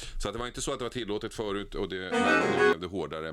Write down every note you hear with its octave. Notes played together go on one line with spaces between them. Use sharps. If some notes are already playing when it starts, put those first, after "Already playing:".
A#3 B3
C#4 D#4 G4 A4 B4 D#5
C3 F3 F#3 G#3 A#3
B3 F#4 G#4